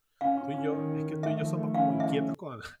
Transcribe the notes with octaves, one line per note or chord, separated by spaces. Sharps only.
C#4 F5
C#4
C#4
D#3
D#3
D#3
A3 E5
F3
A3
C#4 F5
E4
E5
C#4